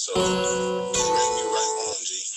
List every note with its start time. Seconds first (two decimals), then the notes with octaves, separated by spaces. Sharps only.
0.16 F#3 C4 B4 C#5
0.95 F#4 A4 B4